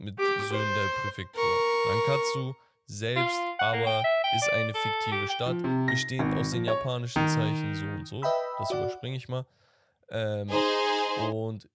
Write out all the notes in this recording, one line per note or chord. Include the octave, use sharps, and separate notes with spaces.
G4 D6
C5
A#4 C#6
F4
F#5
A#3
G5
E5
G5
D5
A4
G4
G5
F3
C3
A#6
G#1
F3
C#5
D#3
B4 D#5 E5 G5 B5 E6
F#4 D5 F#5
D#4 G#4 C5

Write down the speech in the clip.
mit Söhnen der Präfektur. Nankatsu selbst aber ist eine fiktive Stadt, bestehend aus den japanischen Zeichen so und so. Das überspringe ich mal. Ähm, und